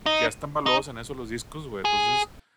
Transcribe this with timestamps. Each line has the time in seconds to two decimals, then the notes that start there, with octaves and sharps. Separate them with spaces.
0.06 D#4
0.66 D#4
1.85 G#4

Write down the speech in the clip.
ya están valuados en eso los discos, güey. Entonces,